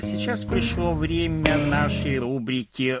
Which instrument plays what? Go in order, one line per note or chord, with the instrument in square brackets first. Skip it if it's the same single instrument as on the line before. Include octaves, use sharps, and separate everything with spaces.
[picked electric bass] G#2
F1 A#1 G#2 A#3
A1 D#2
A#1 C#3 D4
E2 C3 F3 G#3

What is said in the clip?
сейчас пришло время нашей рубрики